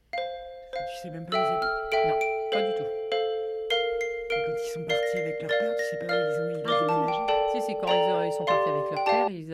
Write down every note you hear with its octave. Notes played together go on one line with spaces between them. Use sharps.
C5 F5
C5 F5
A4 E5 G5 E6
F6
A4 E5 G5 D7
D7
A4 C5 F5
A4 C5 F5
A#4 F5 C7
C7
A#4 F5 D7
A#4 D5 F5 C7
A#6
C7
A#4 D5 F5 A6
A#6
A#4 D5 F5 F6
A#4 D5 F5 D6
A5
G5
A4 D5 G5 A5
A4 D5 G5 A#5
G4 D5 F5 C6
G5
G4 D5 F5 A5